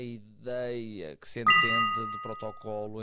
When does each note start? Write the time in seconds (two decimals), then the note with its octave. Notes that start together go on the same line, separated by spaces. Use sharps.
1.47 D#6 B6 F7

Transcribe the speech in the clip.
ideia que se entende de protocolo protocolo